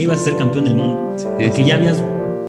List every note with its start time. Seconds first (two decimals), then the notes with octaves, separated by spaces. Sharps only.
0.07 D3 F4
0.31 G2
0.54 G2 G4
0.77 F3
1.00 G3
1.24 A2
1.47 G3
1.70 A2
1.93 F3
2.17 A#2